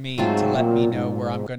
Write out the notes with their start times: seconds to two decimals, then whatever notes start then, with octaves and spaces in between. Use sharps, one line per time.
0.18 G#2 F#3 A3 C4 F4
0.55 A#2
0.92 G#2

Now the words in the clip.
me to let me know where I'm going